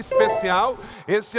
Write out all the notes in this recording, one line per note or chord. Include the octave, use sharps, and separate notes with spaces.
C5
A4
E5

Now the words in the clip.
especial. Esse